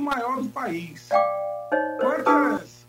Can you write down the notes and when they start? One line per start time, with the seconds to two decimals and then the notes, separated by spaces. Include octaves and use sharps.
1.11 D5 F5 G5 D6
1.72 D#4 C5 C#5 D#5
1.99 A#4 C5 D#5
2.26 D4 G#4 B4 A5 D#6